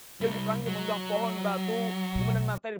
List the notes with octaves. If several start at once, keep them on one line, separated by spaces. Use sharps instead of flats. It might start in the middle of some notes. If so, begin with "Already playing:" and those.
C2 G3
F#3
B2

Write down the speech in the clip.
Yang diperangi yang menyembah pohon, batu, kemudian matahari,